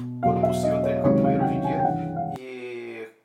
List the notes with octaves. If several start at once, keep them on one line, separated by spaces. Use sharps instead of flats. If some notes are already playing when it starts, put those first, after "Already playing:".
Already playing: B2
E2 B2 F#3 F5
E5
D#5
C#5
C#2 C3 D#3 F#3 C#5
F5
G5
F#5
G#5
G5
G2 E3 F#5
F5